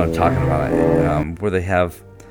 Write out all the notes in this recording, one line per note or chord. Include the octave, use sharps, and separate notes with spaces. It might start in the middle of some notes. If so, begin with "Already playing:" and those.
Already playing: E2
C3 E3
E2 D3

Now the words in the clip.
I'm talking about? I- Um, where they have,